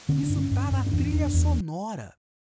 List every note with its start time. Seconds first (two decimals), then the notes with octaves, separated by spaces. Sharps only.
0.09 D3 C#4
0.23 D4
0.29 G2
0.38 C#4
0.51 G2
0.71 G2
0.86 C#4
0.92 E2 D4
1.12 E2
1.33 E2